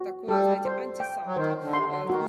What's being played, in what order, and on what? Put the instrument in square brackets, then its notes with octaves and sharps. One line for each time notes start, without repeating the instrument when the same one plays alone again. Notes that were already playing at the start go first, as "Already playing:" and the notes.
Already playing: [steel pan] F#4
[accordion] G3 [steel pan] A4
[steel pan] C5
G5
[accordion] F#3
[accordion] D#3 [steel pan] C5
[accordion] D3
[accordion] C3 [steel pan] C6
[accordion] D3
F#3
[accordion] D#3 [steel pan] F#4